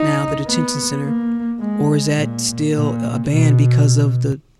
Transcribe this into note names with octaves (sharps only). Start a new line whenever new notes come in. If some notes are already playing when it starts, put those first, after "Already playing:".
Already playing: D#4
B3
A#3
G#3
A#2
A#2
B2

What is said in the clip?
now the detention center? Or is that still a ban because of the